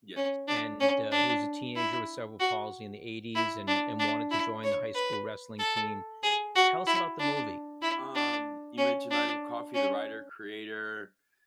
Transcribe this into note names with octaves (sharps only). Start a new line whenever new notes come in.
C#4
D4
C#4
D4
E4
F#4
E4
D4
D4
E4
C#5
B4
A4
G#4
F#4
E4
D4
E4
D4
C#4
D4
C#4